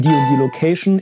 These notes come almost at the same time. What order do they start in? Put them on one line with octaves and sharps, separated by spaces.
A5 B4 B5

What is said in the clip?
die und die Location.